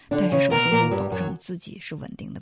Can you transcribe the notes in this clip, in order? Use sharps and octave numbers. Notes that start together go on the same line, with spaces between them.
D3 D4
C#3 C#4
B2 B3 A#4
A#2 A#3
G2 G3
F#2 F#3